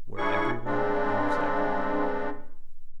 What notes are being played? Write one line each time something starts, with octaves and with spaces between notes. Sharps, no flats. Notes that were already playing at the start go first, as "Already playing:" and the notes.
F3 G3 D4 E4 G#4 C#6
G2 C#3 G#3 C4 D4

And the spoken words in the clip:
where everyone knows everyone.